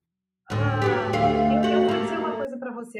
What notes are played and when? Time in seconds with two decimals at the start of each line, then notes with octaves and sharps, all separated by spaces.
0.50 D2 A2
0.82 F#3 B3 G4
1.13 D2 A3 F5
1.63 F#4 G4
1.88 A3 A#3